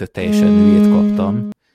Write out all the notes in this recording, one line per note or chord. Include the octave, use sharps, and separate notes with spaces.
G#3